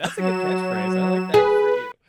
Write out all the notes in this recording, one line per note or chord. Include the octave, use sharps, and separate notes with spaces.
F#3 E7
G#4 B4